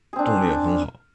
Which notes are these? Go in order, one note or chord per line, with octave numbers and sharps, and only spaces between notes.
C4 D4 G#4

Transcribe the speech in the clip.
动力也很好，